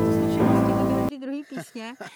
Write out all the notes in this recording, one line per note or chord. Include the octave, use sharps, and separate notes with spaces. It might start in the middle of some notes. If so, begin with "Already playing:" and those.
Already playing: A1 G2 E3 A3 E4
A1 A2 G3 C4